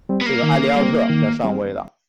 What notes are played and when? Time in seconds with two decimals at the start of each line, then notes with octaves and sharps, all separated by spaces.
0.09 G3 C4
0.21 B3
0.26 A#3
0.43 D#3
0.76 G3 C4
1.10 D#3
1.44 G3 C4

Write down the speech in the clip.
这个埃利奥特要上位了，